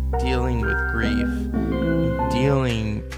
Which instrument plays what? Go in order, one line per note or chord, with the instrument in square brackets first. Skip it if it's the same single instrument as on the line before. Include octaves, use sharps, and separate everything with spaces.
[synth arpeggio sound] A#4 F#5 A#5
[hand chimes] G4 F6 G6
[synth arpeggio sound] G#3 B3
[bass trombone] A1 [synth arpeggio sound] A3 A#3 [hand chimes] C4
[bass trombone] E3 [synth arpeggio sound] F#6
[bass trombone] C#2 [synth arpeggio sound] B2 [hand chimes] A5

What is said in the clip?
dealing with grief and dealing